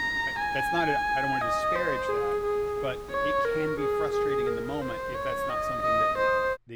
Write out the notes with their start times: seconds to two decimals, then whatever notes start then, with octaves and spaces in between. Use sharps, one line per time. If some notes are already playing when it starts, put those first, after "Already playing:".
Already playing: A#5
0.39 G#5
1.41 D#5
1.75 C5
2.09 G#4
2.44 G#4
3.11 C#5
3.45 A#4
3.79 G#4
4.13 G#4
4.47 A#4
4.81 C5
5.14 C#5
5.50 D#5
5.82 D#5
6.18 C5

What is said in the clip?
I, that's not. A, I don't want to disparage that, but it can be frustrating in the moment if that's not something that the